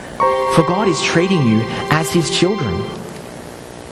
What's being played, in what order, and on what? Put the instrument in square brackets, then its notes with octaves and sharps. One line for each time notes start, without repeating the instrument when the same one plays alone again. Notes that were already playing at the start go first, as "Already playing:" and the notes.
[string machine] G4 C6 [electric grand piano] C5 A#5 C#6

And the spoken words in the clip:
For God is treating you as his children.